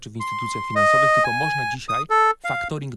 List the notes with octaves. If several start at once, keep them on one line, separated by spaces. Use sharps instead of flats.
C6
D#5
G#5
D#6
A4
F5